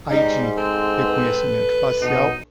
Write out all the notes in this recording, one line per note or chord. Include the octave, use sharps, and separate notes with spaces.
G#2 G3 D#4
C4 A4
B4
B2 D#4